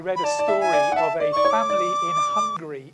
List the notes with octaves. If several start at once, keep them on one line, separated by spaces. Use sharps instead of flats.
B5
D5 A5
D5
E5
E5 G#5
D5
F#5
E5 A5
D5
D5 C#6
C#5
D6
D5